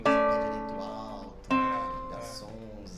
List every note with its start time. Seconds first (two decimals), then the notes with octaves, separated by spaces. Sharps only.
0.05 A3 C#4 D5
1.50 C4